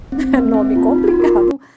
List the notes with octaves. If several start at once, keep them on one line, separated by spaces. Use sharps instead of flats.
C4
A#3
C4
F4
D#4
F4
F#4
A#4